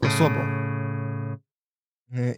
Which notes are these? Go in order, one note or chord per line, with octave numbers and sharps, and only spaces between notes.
A2 C#3